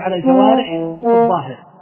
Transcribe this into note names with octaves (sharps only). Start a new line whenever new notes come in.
C4
E3
A#3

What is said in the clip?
على الجوارح في الظاهر